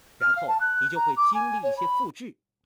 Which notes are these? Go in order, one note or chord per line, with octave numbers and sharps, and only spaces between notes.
F6
F5
A5
F#6
A#5
D6
G#5
C#5
B5